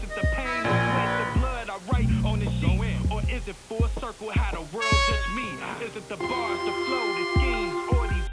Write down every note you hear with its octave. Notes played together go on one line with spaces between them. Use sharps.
D#5
E4
A#1 G#5
B4
B1 A3
C#5
F4 G4 C6